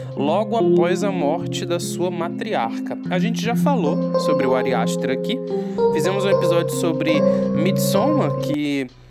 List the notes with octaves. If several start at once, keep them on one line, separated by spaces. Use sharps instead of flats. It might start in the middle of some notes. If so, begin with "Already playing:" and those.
Already playing: C3 C5
G#3
F3 F4
C#4
C3
G#3
C4
C4
F3
F3
C4 C5
C5
C4
G#4
F3
F3
G3 G4
A#4
C#3
C5
C#3 C5
C4
C5
G3 C#5
C#3
C#3 C5
C4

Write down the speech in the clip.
logo após a morte da sua matriarca. A gente já falou sobre o Ari Aster aqui. Fizemos um episódio sobre Midsommar, que